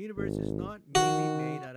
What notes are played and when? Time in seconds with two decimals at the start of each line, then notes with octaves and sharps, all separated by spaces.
0.17 G#1
0.95 D#3 F#4